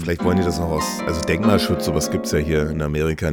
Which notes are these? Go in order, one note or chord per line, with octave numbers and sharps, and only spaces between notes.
F3 G3 A#3 B3 D4
C5 D#5 A5 A#5 C6
E4 D5
A3 A#3 F4 G#4 C5 D#5
D#3
C#4